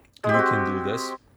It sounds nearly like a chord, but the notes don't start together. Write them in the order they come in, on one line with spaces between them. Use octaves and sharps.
G#3 G4 C4 F#4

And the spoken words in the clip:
you can do this